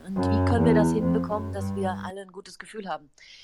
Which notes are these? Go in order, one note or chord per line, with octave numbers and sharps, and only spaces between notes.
F#2
E2
F2
F#2
G2